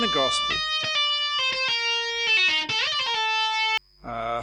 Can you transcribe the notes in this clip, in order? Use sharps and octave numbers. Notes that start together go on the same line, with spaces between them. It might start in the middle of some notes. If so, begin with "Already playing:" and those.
Already playing: D5
D#5
D#5
D5
C5
C5
A#4
A4
F#4
D#4
A4
D#5
D5
C5
A#4
A4